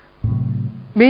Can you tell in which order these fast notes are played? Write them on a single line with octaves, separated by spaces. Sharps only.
A2 C3 F#3